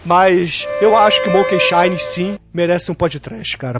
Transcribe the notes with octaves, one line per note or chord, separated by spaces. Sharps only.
C5 D5